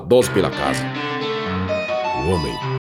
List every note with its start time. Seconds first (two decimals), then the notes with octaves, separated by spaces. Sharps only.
0.22 C2
0.53 D4
0.65 C3
0.95 D3
1.21 A3
1.46 F#2
1.69 D#5
1.89 F#4
2.05 A5
2.32 B5
2.62 C3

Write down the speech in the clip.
dose pela casa. O homem,